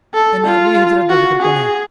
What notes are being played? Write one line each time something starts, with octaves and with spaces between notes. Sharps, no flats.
A4
F4
F#4
G#4